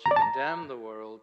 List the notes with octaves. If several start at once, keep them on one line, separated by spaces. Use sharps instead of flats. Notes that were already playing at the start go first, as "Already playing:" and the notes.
A#5
D5
A5
A#5